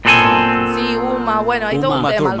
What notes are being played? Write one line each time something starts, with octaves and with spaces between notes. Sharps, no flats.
A#2 B3 C4 A4 C5 G#5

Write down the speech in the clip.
¿Cómo se llama la actriz? Sí, Uma, bueno, hay Uma todo un tema Thurman.